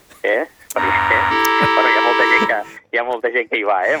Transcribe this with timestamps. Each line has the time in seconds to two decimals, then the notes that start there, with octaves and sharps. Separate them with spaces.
0.77 E2 G2 A#5
1.30 E4 G4 A4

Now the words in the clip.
eh? perquè eh? bueno, hi ha molta gent que hi ha molta gent que hi va, eh?